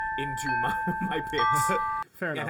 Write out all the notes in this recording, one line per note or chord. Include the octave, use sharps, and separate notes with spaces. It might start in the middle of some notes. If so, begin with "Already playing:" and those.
Already playing: A5 G6 A6
A5 G6
A5 D6 G6 B6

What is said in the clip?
into my, my picks. fair and enough.